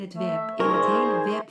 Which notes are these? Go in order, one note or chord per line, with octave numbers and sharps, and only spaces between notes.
A3 E5
D#4 G#4 A#4 C5 D5 C#6